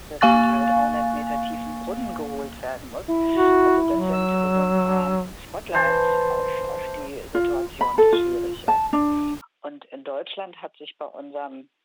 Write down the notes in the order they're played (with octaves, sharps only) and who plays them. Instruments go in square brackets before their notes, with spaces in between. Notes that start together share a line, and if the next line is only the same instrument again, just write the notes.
[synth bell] A#3 F5 G#5 C#6 F#6 A6
[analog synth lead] E4
[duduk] F#4
F#3
[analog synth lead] E6
[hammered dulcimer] E3 C5 A5
[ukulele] F4
B5
A4
F4
A5
D4